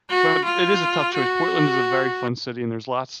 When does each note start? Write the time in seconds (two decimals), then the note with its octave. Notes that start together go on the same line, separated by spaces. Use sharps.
0.10 F#4
0.45 F4
1.15 F#4